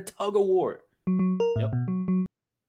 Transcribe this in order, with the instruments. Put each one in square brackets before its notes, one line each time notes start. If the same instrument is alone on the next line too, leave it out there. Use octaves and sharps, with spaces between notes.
[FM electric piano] F#3
F#3
A#4
A2
B2
F#3
F#3